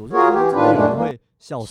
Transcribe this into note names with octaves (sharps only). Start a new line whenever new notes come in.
F4 F#4 G#4 A#4 C#5
E3 G4
A2 D#3 D4 F4 B4
F#2 D3 G#3 A3 D4
A#3